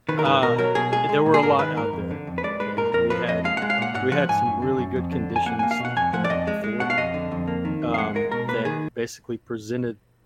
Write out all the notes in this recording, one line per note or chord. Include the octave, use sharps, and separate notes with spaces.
D#3 B4
A#4
G#2 B4
B2 A#4
F#3 A#4
B2 G#4
G#3 G#4
G#3
A#2
G#4
G#2 A#4
D#3 B4
G#2 A#4
F2
D3
F2
B4
G#3 D5
G#3 B4
A#2 A#4
F2 A#4
F3 B4
F2 D#5
G#3 F5
F#5
G#3
F5
A#2 F#5
G#2 F#5
F3 F#5
G#2 G#5
F#2
D3
F#2
F2
D3
F2
G#5
A#3 F#5
A#3 G#5
F5
B2
F#5
F2 G#5
F3 F#5
D5
F2 D#5
G#3
G#3
B2 F#5
F5
F2 D#5
D3
F2
A#3
D#3
F2
F5
G#3 F#5
G#3 A#4
B2 A#4
A#3 B4
D#3 G#4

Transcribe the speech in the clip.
uh, there were a lot out there. Okay, we had we had some really good conditions the night before um, that basically presented